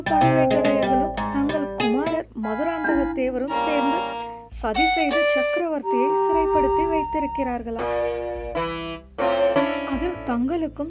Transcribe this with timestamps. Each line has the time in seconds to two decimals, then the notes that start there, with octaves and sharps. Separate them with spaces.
0.06 G3
0.21 C3
0.51 G#3
0.65 G#3
0.82 G3
1.17 G#2
1.49 G3
1.80 G#4
2.06 E4
2.43 F5 G#5 B5
2.84 D4 E4
3.49 G3 A#3 C#4 A#5
4.75 F#5
5.11 D5
5.84 G4 A#5
7.79 A#2
8.55 E3 E4
9.18 A2 C4 F4
9.56 C#4 D4 E4